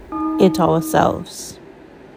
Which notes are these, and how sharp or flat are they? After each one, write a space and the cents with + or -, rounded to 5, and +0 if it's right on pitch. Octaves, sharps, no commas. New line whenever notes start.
D#4 +25 A5 -40 D#6 -40